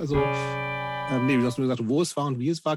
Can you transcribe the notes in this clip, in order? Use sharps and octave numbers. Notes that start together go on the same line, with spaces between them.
C3 F#3 C#4 G#4 D5 G5 B5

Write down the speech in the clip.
Also ähm, nee, du hast nur gesagt, wo es war und wie es war.